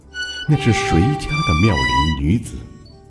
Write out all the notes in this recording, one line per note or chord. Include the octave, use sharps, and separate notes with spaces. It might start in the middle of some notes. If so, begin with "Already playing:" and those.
F#6
G4
D6
B5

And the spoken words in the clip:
那是谁家的妙龄女子，